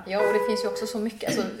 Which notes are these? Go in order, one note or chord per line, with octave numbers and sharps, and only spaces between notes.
G#4 B4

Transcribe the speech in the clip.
Ja, och det finns ju också så mycket, alltså,